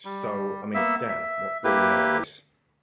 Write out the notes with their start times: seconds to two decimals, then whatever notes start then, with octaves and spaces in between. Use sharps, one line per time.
0.05 G3
0.74 A#3 B3 E5 E6
1.09 E5
1.64 A#3 E4 G4 B4